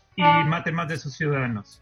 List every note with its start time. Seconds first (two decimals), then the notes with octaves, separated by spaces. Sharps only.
0.21 D4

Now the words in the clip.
y maten más de sus ciudadanos.